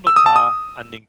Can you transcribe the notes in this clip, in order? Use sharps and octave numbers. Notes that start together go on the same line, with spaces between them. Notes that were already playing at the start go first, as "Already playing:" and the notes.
E6
D#6
A5
D#6